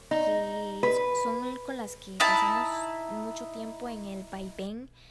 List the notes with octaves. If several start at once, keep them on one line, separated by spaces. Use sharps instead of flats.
D#4
B4
D#4 E4 A5